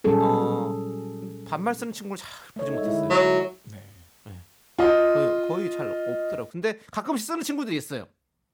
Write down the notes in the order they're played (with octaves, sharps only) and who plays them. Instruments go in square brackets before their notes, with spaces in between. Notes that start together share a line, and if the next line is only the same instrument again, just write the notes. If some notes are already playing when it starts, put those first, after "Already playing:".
[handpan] A#2 F#3 G3 C#4 G#4 A4
A3 C#5
D#4 E5
G#3 E4
D3
[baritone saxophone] F#3 [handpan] E5
[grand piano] F4 D#5